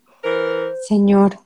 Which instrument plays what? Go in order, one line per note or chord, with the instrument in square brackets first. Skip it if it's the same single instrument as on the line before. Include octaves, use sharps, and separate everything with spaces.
[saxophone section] E3 A#4 [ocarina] C5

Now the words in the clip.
Señor,